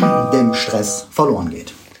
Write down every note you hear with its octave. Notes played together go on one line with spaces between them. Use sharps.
B4 D#5 G5 D6 D#6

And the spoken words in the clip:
dem Stress verloren geht.